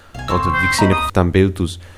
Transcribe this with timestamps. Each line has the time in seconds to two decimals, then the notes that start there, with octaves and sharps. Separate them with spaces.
0.14 B1 B2 F5 G#5
0.28 D1 G#1 C3 C4 C#4 C6 E6
0.53 C5
0.79 A3 A#3 D#5 A#5 B5
0.92 C#2 D#6